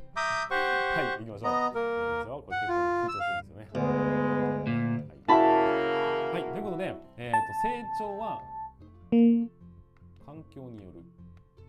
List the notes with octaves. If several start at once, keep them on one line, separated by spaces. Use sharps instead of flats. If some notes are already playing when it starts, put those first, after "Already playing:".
E5 A#5 D6 D#6 G6
G4 C5 F#5 C#6
B3 D#5 A#5
A#3 A#4
F#5
F4
E6
F5
D2 G#3 B3
A#2
C#3 A#3 E4 F#4 E5 A5 B5
A5
A#3